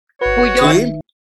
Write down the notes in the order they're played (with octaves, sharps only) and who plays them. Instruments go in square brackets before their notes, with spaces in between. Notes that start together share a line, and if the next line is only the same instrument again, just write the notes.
[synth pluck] G1 B4 [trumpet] F#4 [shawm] C#5
[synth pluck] D#3 D#4 E5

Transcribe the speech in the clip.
Puyol,